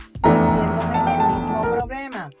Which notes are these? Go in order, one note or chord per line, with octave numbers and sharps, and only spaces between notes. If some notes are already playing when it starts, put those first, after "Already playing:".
F1 E2 E3 A3 D4 A#5
A5
G5
A5
A#4